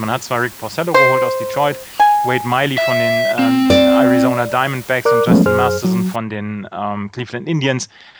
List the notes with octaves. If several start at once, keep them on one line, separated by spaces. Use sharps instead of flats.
C5
G#5
E5
C4
D5
A#4 D5 D6 F#6
F3 F#3 G#3 A3 B3 C#4
F#2 G#4 C5 F6
F#3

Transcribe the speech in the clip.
Man hat zwar Rick Porcello geholt aus Detroit, Wade Miley von den äh, Arizona Diamondbacks und Justin Masterson von den ähm, Cleveland Indians.